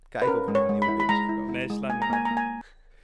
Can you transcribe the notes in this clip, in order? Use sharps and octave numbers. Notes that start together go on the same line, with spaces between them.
B4
C#4 A#4
G#3
C#5
G#3
B5
E4
B5
G#3 A#5
E4
E4
G#3
A#3 G#5
A#5
A#3 G#5
A#5
A#3
G#5